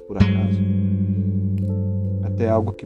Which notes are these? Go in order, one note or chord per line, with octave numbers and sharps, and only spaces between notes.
G2 F#3 G#3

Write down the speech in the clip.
por acaso. Até algo que